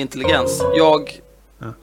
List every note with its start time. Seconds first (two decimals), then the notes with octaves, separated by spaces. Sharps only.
0.24 F2 A#4 C5
0.42 C#3 F3
0.60 F2 B4 C#5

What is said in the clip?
intelligens. Jag, Ja.